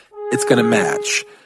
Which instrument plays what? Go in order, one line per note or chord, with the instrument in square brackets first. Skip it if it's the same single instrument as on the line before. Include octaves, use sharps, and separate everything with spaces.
[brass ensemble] G#4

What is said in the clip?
it's going to match.